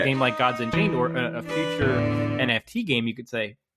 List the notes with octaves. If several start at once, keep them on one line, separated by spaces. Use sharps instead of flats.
D#4
E3
D4 B4
E2 A2 D3